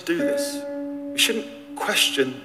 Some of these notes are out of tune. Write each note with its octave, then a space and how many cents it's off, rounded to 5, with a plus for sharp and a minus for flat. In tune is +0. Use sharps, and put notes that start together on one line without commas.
C#4 +45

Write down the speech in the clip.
do this. We shouldn't question